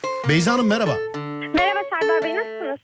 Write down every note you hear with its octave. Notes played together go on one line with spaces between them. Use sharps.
C5
A#3
C5
A4
D3
C#5
A4
A3